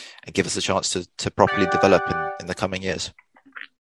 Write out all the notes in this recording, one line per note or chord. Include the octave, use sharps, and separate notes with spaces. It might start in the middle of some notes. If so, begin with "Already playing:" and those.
G4 D5 F#5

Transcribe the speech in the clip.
and give us a chance to to properly develop in, in the coming years.